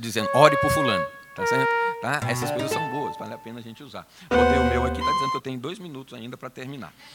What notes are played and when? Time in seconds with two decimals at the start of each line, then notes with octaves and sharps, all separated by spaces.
0.19 C#5
1.40 A#4
2.22 B2
2.42 D3
2.59 D#4
2.71 A4
4.31 D#2 B3 C5 F#5
5.01 C6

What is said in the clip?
Dizendo, ore por fulano. Tá certo? Tá? Essas coisas são boas, vale a pena a gente usar. Botei o meu aqui, está dizendo que eu tenho dois minutos ainda para terminar.